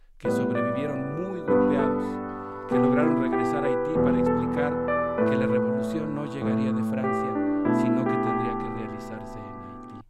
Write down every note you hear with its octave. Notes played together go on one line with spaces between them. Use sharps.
A2 G3 B3 B4
D5
G2 G3 B3 B4
A4
B2 B3 G4
E4
G4
B4
E2 B2 G3 B3 B4
A4
B4
D5
A2 A3 B4
B4
A2 A3
G4
D4
B2 A3 E4
E4
G4
G4